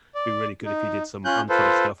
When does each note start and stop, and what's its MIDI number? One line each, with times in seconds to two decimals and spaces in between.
0.15 0.47 74
0.65 1.03 63
1.25 1.40 61
1.25 1.40 65
1.25 1.40 90
1.25 1.40 91
1.49 1.86 65
1.49 1.86 69
1.49 1.86 71
1.49 1.86 72